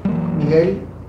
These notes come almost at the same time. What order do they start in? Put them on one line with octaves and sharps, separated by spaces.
G3 A#3 E3 F#3